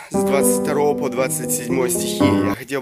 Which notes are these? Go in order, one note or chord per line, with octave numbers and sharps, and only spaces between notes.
G3
B3
B3
B3
D#3
B3
F3
G#3
G2